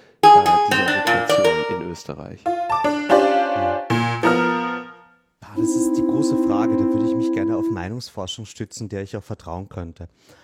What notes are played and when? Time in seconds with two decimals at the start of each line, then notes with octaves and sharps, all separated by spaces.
0.23 G#4
0.46 G#4
0.71 C4
0.88 D4
1.07 A#2
1.29 D5
1.44 A#4
2.46 F4
2.70 A5 D6
2.84 D4
3.09 C#4 D4 F4 G4 C5 D5
3.90 A#2
4.23 F3 B3 A#4 A#5 F6
5.56 C4 D#4 E4